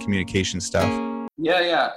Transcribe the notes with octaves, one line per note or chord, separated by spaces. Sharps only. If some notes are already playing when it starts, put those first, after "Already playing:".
Already playing: A#3 C#4
A#3 C#4 G#4